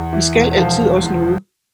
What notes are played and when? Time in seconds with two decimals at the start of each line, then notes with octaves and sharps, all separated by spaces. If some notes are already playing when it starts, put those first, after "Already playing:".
Already playing: E2
0.13 E3
0.35 E1
0.57 E1 F3 F4
0.80 E1
1.03 E2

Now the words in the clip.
I skal altid også noget